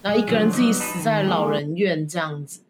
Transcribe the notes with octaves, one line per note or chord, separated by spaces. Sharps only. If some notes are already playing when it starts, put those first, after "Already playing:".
G#3
D3 F3 F#3
F#3 G3 B3 D#4 F#4
D#4 A5 B5
D#3
E3 G#3 A#3